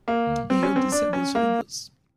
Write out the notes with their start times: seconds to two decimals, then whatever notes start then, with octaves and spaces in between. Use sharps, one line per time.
0.08 A#3
0.50 C4
0.63 C#4
0.76 C4
0.92 D4
1.13 C#4
1.35 A#3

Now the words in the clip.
E eu disse a Deus, falei, Deus,